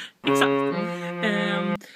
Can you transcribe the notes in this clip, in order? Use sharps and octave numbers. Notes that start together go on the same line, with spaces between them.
C#3
F3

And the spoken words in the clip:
exakt. Mm. Ehm,